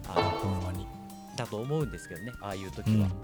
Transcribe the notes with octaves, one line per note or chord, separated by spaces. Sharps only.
E4 A4 C#5